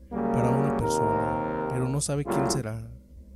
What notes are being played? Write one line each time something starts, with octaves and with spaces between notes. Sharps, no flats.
C#3 F#3 G3 A#3
D#2 C3 A#4
A2 C#3 F#3 G3 A#3 F4